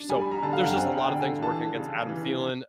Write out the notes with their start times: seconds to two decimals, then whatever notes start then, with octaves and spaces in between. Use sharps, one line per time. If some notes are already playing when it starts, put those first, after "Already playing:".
Already playing: D4
0.09 G3 G#5
0.21 B5
0.31 A#5
0.43 D3 A5
0.53 F5
0.60 F#5
0.69 G5
0.76 C4 G#5
0.93 F#5
0.98 G5
1.09 D3
1.20 G#5
1.42 E3 A5
1.75 C#3
2.09 E3